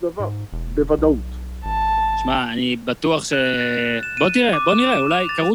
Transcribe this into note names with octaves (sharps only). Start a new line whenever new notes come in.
G#2
E1
B1
G#1 A5
F#6
A6
E7
D#7
D6
E7
E7
F7
A6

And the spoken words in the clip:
דבר, בוודאות. שמע, אני בטוח ש... בוא תראה, בוא נראה, אולי קרו